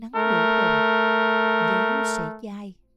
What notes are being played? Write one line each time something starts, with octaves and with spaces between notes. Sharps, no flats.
A3 A#4